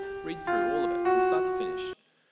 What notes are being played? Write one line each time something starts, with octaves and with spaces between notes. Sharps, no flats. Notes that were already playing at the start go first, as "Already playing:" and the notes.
Already playing: G4
F4
F#4